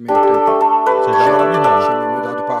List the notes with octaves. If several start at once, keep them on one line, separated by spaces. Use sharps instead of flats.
D4 G4
A4
G4
A4
A3
A4
A3 B4
C#5
D4 D5
E5
D5
D4 E5